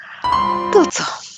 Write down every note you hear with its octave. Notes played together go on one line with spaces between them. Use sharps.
B5
G3 C4 F4 C6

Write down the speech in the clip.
To co?